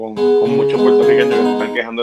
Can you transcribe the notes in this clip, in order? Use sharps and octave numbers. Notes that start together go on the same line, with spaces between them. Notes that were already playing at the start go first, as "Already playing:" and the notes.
G#3 B3
C#3
G#3 B3
C#3 G#4
G#4
G#3 B3 F#4
D#4
D#4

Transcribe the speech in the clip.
con, con muchos puertorriqueños que se están quejando